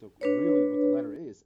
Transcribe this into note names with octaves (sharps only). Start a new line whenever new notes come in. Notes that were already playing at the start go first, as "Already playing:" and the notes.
D4 B4 C#5